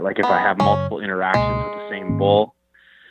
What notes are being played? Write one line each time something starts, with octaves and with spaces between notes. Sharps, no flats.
B3
F#2 C#3 F#3 C#4
C#2 B2 G#3 A#3
G#2 D#3 A#3 C#4